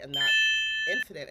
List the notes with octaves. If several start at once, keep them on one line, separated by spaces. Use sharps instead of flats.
G7
A6
E7